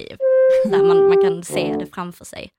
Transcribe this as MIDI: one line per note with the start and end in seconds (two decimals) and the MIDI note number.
0.22 0.61 72
0.70 1.29 67
1.50 1.80 38